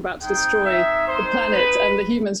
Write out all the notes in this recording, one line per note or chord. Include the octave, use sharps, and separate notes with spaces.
G#3 C4 D#4 G5
E5
C5
B4